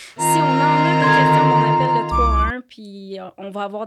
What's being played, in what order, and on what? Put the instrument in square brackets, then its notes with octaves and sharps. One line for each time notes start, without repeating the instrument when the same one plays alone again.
[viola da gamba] D#3 C4 F4 [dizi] A#5
[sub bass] D3 [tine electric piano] C6 G#6
[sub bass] C2 [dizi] D6